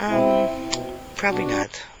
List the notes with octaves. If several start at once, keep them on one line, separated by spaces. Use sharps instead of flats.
B2 C4 E4
B2
B2 D4 F#4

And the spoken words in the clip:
Um, probably not.